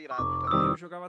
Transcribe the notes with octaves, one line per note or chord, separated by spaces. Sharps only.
C#6
F1 D6
E6
D#3 G3 C4 D#6